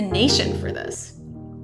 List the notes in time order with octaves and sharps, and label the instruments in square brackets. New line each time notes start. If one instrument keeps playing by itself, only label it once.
[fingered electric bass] F2 C#3 G3 [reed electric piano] F4 G#4
[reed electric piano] G4 A#4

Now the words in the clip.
nation for this.